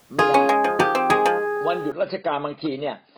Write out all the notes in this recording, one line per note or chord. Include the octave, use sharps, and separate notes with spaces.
F4 G#4
C#4
G#3
F3
F3 G4
C4
G#3 G#4
F3